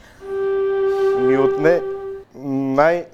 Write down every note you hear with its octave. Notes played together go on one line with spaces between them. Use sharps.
G4